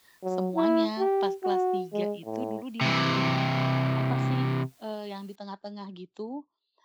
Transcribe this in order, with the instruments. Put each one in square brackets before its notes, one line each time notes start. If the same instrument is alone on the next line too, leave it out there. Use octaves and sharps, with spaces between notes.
[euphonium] F#3
E4
G4
F#4
G#3
A2
[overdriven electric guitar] C3 E3